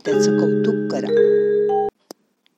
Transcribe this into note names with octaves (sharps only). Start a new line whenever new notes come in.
G#4
C#3 G#3 D#4 G4
G4
A#4
G#4
G5